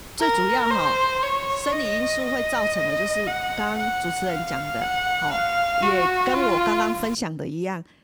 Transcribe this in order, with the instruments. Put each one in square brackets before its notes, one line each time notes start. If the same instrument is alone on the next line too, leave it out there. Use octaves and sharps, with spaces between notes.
[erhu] A#4
C5
C#5
D#5
D#5
F#5
F#5
F5
F#5
F5
F#4
F4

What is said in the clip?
最主要哈，生理因素会造成的，就是刚刚主持人讲的，哦，也跟我刚刚分享的一样。